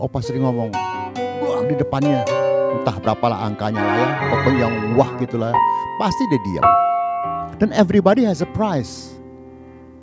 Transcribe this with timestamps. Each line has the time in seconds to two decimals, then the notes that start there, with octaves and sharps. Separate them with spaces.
0.23 A#4
0.73 F#4 A#5
1.16 B3 B4
2.02 D4 C5 G5
2.27 C3 C#5 D5
3.73 D#4 F4 F#5 G#5 A#5 D6
4.18 F#2 C#3 G#4 B5 A#6 C7
4.51 G#4 E7
4.89 B2
5.54 A#5 B5
6.63 F5 C#6 E6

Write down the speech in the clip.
Opa sering ngomong, buang di depannya. Entah berapalah angkanya lah ya, pokoknya yang wah gitulah. Pasti dia diam. Dan everybody has a price.